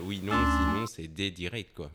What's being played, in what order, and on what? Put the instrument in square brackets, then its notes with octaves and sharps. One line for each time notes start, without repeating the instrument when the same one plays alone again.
[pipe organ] D2 C#4 [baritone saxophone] D4 [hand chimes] C6 E6